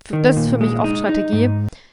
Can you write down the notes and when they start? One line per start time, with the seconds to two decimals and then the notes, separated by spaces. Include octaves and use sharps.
0.13 D#3
0.36 A#2
0.61 G#3
0.84 D#4
1.09 D#4
1.33 G#2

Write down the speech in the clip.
das ist für mich oft Strategie.